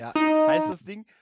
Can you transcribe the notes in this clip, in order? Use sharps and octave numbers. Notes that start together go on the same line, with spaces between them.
D#4